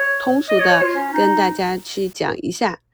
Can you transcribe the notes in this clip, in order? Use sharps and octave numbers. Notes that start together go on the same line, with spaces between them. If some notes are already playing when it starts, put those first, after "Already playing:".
Already playing: C#5
D#5
C#5
C#5
F4
C#4
D#4